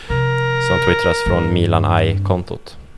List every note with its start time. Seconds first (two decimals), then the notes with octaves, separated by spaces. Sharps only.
0.10 C3 F3 A#4
1.26 G2 C4